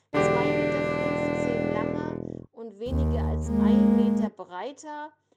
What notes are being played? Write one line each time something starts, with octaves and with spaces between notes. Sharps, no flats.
E1 D3 D4 G4
D#2
G#3 A#3